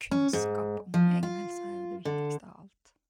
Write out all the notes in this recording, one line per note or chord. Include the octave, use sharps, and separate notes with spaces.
C#4
G#2
F3
F4
D3